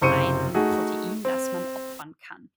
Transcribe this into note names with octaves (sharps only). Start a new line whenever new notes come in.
F#1 C3 C5 C#6 C#7 D#7
A3 D#4 F#4 G#4
C4